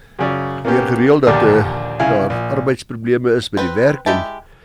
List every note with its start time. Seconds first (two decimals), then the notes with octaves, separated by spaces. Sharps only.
0.19 F#2 C#3 D5
0.65 A#3 B3 C#4 G4
1.27 A#1 D#2 D3 D4 G4 A#4
1.99 C2 C#3 E4 F5 G#5
2.30 A#1
3.57 C4 B4
4.06 G#3 E4 G4 E5 A5